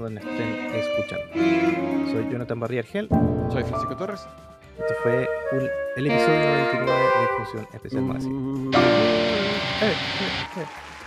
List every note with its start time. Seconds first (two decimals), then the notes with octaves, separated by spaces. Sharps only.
0.22 B3 D#4 C5
0.71 D5
1.31 F#2 E3 E4 F4
1.73 C#4 D#4
3.11 F1 A#1 G5
3.73 E5 D6
4.77 A#4 D#5
5.44 C#5
6.09 A#3 F4 D#5
6.87 G4 B4 C5
8.74 F#2 C3 D4 F4 D6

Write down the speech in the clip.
donde estén escuchando. Soy Jonathan Barrier Gel. Soy Francisco Torres. Esto fue un- el episodio 99 de Función Especial. Uh. Adiós. Eh, eh, eh.